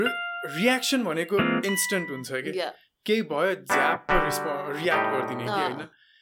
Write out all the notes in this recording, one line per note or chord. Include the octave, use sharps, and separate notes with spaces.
F5
E3 G#3 A#3 C4 F4
B5
G3 B3 D4 E4 F#4
D3 G3 F#4 G4
A2 G3 D#4 G4